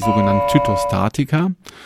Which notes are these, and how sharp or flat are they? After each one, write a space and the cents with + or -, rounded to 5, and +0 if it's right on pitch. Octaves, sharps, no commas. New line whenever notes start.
D5 -35 F5 +0 B5 +0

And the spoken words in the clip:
sogenannten Zytostatika.